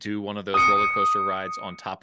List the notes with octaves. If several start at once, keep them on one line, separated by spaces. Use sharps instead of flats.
D#6 C#7